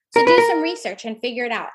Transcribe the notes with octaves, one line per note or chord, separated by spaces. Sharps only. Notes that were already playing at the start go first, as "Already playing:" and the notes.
A#4
B4
A#4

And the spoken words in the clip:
So, do some research and figure it out.